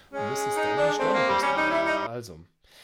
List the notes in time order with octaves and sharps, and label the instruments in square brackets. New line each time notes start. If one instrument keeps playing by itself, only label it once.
[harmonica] G#3 [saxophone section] C#4
[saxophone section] D#4
D4
[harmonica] A3 [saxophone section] C4
[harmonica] A#3
G3
[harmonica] G3 [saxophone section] C#4
[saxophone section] D#4
E4
D#4